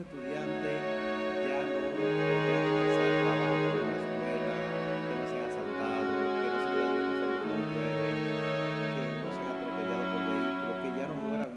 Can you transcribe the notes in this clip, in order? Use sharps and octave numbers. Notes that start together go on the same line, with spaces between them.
A3 D#4 F#4 C#5
D#3 G#3 D#4 G#4 C#5
E3 A3 D#4 F#4 C#5
G#3 C#4 F#4
D#3 A3 D#4 A4 C#5
F#3 C#4 E4
A3